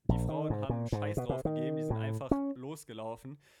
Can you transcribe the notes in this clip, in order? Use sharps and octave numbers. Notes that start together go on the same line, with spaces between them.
A#1
D#3
G#2
A#2
G#2
B2
C3
D#3
A2
C#4